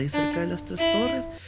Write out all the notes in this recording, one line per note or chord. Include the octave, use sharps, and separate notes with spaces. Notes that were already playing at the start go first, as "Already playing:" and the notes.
D4
E4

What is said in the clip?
ahí cerca de las tres torres